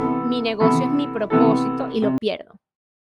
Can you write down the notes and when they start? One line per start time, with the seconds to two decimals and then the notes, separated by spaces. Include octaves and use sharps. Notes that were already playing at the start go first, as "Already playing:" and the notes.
Already playing: C3 E3 B3 E4 A4
0.60 C3 E3 B3 E4 A4
1.30 C3 E3 B3 E4 A4
2.02 C3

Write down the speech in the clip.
mi negocio es mi propósito y lo pierdo?